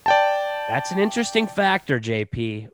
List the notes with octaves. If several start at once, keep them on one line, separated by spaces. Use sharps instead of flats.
D5 G5 A5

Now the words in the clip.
that's an interesting factor, JP.